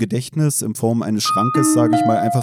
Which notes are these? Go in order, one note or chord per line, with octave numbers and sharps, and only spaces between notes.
D#6
D#4
F5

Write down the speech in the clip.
Gedächtnis in Form eines Schrankes, sage ich mal, einfach